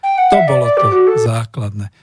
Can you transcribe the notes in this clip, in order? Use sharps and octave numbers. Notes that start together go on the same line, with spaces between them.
G5
F#5
E5
D5
D5
G4
F#4
A4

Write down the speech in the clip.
To bolo to základné.